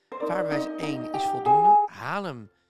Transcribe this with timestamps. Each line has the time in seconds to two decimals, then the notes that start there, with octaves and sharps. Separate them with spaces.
0.12 C5
0.20 D#4 A#4 D5
0.51 D#4 D#5
0.82 D#4 D#5
1.14 G4 G5
1.46 G#4 G#5